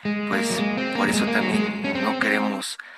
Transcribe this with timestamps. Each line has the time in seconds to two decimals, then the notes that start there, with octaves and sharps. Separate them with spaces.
0.05 G#3
0.33 A#3
0.50 F#3
0.59 G#3
0.77 C4
0.95 A#3
1.08 F#3
1.13 G#3
1.27 A#3
1.41 F#3
1.54 G#3
1.84 C#4
1.95 C4
2.22 C4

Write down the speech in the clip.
pues, por eso también no queremos